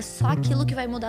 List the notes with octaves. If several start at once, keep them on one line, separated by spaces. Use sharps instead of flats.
A#2
D#3
C#3
B2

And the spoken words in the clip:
só aquilo que vai mudar